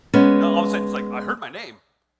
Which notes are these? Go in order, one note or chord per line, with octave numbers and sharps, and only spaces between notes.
G#3 B3 C#4